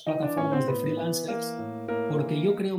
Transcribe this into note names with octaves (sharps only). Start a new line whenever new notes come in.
E3 D#4 D#5
D4 D5
A2 C#4 C#5
C4 C5
A2 B3 B4
E3
E3 A#3 A#4
A2
A2 A#3 A#4
E3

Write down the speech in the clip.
plataformas de freelancers porque yo creo